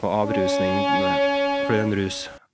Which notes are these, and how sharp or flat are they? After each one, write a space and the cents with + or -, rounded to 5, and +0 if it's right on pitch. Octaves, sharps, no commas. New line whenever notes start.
C#4 +20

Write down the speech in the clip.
på avrusning, fordi det er en rus.